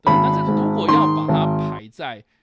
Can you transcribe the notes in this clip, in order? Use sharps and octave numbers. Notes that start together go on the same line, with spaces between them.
G#1 B5
G#2
D#3 C6
G#1